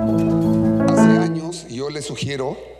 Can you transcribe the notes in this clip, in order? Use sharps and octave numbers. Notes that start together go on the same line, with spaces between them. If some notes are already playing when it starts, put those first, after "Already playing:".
Already playing: A2 E4
E3
E3
A2
A2
E3 C#4
E3 A3